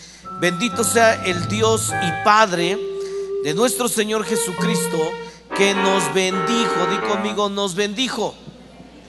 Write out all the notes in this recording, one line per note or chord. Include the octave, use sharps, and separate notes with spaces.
F#3 E6
G2 C4
G1 F#2 A2
D#3 E3 G4 C#5 G5
G4
A#4
F3 A4
D3 F#3 B3 C4 D#4 G4
G#3 A#3 B3 C#4 F#4 G4
C3 D#3 F#3 A4 A#4
A2